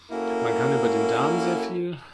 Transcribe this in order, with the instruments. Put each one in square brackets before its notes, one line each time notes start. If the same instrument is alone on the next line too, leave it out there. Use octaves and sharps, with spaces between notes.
[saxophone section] A#3 C#4 E4 F#4 A4 A#4